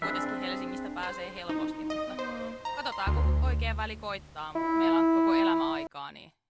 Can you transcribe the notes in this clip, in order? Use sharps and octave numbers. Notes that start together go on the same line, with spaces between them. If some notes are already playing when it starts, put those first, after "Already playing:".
C4 D4 G#4 B4 E5
C5
D#4
D#5
C5
A#5
C6
D2
E4